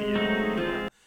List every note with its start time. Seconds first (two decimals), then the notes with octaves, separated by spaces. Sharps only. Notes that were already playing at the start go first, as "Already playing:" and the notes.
Already playing: G#3
0.15 F#3 A3 C4 D#4
0.57 F3 G#3 C4 F4